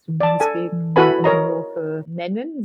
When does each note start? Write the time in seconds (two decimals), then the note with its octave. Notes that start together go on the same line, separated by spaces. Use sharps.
0.20 D5 A5
0.40 A4 G#5
0.96 E4 F#4 A4 B4 G#5 B5
1.24 A#4 C#5 D#5 A#5